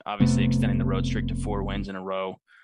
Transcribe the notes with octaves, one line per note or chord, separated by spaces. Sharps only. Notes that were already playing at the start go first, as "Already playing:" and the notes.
F1 C3 A3 B3